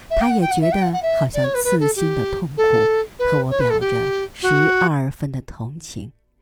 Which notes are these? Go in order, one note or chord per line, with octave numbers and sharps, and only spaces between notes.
E5
G5
F#5
G5
F#5
E5
G5
F#5
F#5
E5
D5
C#5
B4
B4
A4
G4
A4
B4
C#5
B4
A4
G4
F#4